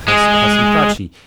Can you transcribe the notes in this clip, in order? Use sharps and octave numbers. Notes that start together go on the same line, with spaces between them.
G#3 G#4